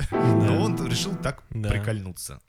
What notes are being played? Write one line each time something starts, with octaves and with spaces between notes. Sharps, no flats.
B2 G3 A3 E4 G4
F3
E3
F3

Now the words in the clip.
Но он решил так прикольнуться.